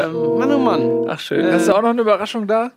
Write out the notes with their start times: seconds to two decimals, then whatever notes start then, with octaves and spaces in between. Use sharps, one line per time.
0.12 B2 A#3 E4 A#4
1.33 F#3 A#3 E4